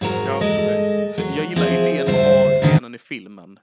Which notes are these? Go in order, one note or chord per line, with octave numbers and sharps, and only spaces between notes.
G#2 F#3 A#4
G#3 A4 D#5
F#3
F3 C4 G#4 E5
D2 G#2 G3 C5 E5
G#2 B2 D3 D#3